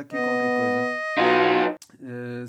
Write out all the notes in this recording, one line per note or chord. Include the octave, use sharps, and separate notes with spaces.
B3 D#5
B2 F#3 D#4 F4